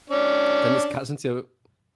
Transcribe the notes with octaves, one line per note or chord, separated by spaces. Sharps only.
C#4 D4 D5